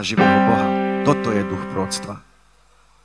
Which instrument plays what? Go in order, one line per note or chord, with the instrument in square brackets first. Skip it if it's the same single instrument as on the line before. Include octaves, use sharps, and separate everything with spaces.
[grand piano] G3 C4 G4 G5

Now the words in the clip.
živého Boha. Toto je duch proroctva.